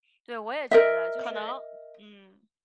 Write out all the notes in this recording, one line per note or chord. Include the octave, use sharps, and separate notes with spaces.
A#4 D#5 E5